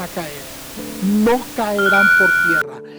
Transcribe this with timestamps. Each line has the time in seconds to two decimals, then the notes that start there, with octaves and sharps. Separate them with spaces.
1.79 F6
1.86 F#6
1.94 D7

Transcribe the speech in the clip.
a caer, no caerán por tierra,